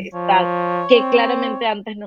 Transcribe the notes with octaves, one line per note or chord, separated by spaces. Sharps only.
F3 C#5
C4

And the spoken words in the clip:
están, que claramente antes no